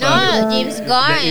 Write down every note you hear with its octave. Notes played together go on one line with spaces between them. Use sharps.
C#4
A#3
B4
A4
A3